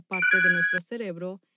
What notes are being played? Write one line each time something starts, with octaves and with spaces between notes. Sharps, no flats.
D7
F#6
G#6